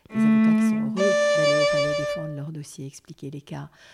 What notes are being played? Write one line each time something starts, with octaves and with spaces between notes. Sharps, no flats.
A3
D5